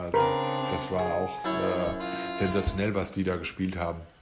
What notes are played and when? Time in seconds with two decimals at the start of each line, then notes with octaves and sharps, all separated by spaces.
0.14 C#3 C4 D4 A#4 B4
0.99 G#4
1.44 F#2 E4 C#5
1.98 F4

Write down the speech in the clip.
Also das war auch äh, sensationell, was die da gespielt haben.